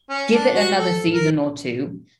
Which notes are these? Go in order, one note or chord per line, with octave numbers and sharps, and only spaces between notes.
C#4
D4
F#4
A4
A#4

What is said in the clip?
Give it another season or two,